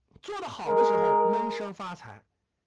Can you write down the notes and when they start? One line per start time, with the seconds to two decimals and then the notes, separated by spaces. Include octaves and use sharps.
0.67 G#3 A#4